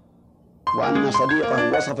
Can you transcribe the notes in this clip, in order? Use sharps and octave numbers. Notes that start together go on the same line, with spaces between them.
C6
A#3
G#3
C6
G#6
A#3
D4
F#5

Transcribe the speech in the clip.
وأن صديقه وصف